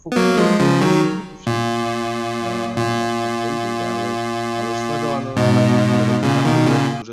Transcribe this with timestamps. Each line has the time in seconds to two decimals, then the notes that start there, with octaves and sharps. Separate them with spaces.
0.12 B3
0.16 F#3 A#3
0.37 F3 G#3
0.59 C#3 F3
0.81 D#3 F#3
1.47 A#2
2.77 A#2
5.37 G#2 B2
6.23 A#2 C#3
6.45 B2 D#3
6.66 A#2 C#3